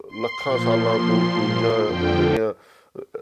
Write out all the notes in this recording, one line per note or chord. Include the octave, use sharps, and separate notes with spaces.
C6
A#2 F3
F2 D3 F3 G5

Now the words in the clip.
ਲੱਖਾਂ ਸਾਲਾਂ ਤੋਂ ਕੂੰਜਾਂ ਜਿਹੜੀਆਂ ਅਹ,